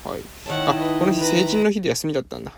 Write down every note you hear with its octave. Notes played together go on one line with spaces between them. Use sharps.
D#3 E4 C#5 F#5 A5
B4 D#5
B4 A#5